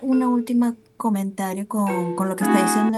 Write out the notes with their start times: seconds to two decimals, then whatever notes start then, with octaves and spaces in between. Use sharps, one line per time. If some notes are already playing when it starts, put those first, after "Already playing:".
0.13 A4
1.87 F4 B4 A5
2.41 A3 C4 D4 E4 F#4 G#4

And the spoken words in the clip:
una última comentario con, con lo que está diciendo